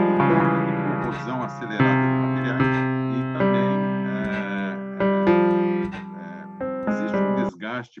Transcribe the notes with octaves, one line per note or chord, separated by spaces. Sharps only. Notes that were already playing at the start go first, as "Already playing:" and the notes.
Already playing: F3 G3 G#3
C#3
E3
C#3
C3
C3
G3
G3
F3
C4
G#3
G3